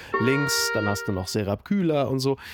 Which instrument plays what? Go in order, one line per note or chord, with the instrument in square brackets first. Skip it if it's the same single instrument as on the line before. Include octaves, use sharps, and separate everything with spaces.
[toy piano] G4 [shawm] A#4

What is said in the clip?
links, dann hast du noch Serap Kühler und so.